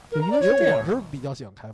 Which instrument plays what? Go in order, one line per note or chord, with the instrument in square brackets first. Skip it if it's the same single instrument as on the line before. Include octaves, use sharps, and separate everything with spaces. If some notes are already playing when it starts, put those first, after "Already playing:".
[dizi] A#4
A#5
D5
C#5